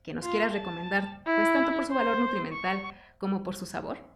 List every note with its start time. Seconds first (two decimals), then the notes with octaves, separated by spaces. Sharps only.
0.23 F4
0.53 A5
1.26 E4
1.90 C5
2.52 C#6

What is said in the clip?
que nos quieras recomendar, pues tanto por su valor nutrimental como por su sabor?